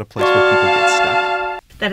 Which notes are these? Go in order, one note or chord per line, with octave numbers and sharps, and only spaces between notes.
F#4 D5 F5 A5 C#6